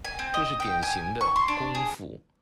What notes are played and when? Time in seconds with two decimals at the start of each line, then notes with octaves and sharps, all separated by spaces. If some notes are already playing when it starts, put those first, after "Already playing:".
0.05 G#5
0.19 C4
0.34 D#5
0.60 G5
0.83 G#5
1.21 C#6
1.36 C6
1.48 D4
1.75 G#4